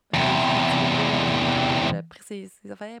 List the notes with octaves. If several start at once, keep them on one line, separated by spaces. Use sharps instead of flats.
E2 C3